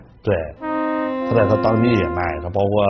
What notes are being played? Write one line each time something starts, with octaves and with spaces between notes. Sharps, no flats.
C4 D#4
F4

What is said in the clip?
对。他在他当地也卖，他包括